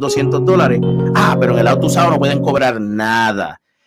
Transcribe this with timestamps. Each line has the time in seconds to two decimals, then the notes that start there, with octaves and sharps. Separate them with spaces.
0.08 G#4
0.16 C3 F#4
0.49 F3 A#3 C#4
0.83 C3 A#4
1.00 A#4
1.16 F3 A#3 C#4 D#5
1.33 C5
1.45 C#5
1.49 C3 D#5
1.82 F3 A#3 C#4
2.16 C3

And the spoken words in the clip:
200 dólares. Ah, pero en el auto usado no pueden cobrar nada.